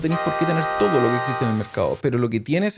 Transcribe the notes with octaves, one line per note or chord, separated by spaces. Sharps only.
F3 A#3 G4 D#5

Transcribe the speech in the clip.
tenéis por qué tener todo lo que existe en el mercado, pero lo que tienes